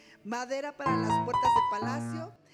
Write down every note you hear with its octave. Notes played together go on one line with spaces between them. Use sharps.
A2 E3 C6
A#5
B5
A#5
B5
A#2